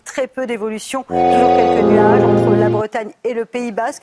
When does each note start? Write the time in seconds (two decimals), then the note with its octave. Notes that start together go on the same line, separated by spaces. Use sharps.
1.11 F2 B4 C#5 F#5 D#6
1.77 A#2 G#3 F4 G4